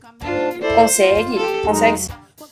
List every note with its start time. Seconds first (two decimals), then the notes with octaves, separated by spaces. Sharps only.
0.23 G#2 D4 F4 A5
0.62 E4 A4 C5 D5
0.96 F4
1.37 G4 A4
1.68 F#3 G#3 D#4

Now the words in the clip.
Consegue? Consegue sim.